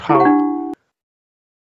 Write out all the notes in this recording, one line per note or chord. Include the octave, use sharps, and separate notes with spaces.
E4
G4
F#5
D4